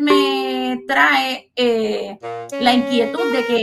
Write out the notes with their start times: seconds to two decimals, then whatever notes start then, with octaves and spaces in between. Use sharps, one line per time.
0.10 G4
2.22 A#2
2.52 C#4
3.17 A#4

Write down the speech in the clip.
me trae eh, la inquietud de que